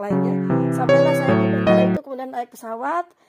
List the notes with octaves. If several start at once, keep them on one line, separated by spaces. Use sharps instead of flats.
C#3 F#3
C3 E3
C3 E3 C#5
A2 F#3
A2 F#3 D#5